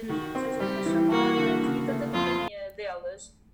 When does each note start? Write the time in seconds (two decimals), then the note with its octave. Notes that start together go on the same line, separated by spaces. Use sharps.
0.09 D#3 F#4
0.35 C4
0.60 G3 G4
0.86 E3
1.11 A#3 F#4
1.37 D3
1.63 C#3
1.88 A3
2.14 F2 F4